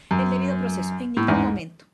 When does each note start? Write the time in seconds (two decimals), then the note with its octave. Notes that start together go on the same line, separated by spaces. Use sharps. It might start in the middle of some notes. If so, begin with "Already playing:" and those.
0.11 F#2
1.17 A2
1.28 E2 G#2